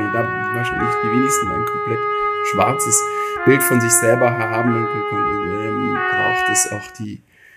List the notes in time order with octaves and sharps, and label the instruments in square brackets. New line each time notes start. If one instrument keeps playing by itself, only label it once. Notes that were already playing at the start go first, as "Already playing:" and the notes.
Already playing: [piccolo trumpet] F#4
G#4
G#4
F4
G#4
F#4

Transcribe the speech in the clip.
Und da wahrscheinlich die wenigsten ein komplett schwarzes Bild von sich selber haben, ähm, braucht es auch die,